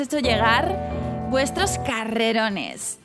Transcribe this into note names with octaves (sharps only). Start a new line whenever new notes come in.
E2 B2 A3 D5
D5
D5
E2 B2 A3 D5
E2 B2 B3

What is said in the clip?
hecho llegar vuestros carrerones.